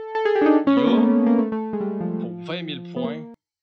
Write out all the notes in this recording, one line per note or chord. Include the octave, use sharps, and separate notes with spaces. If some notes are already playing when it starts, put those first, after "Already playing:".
Already playing: A4
A4
G#4
G4
D4
D#4
C#4
B3
A#3
A3
A#3
A3
A3
G#3
G3
F3
B3
A#3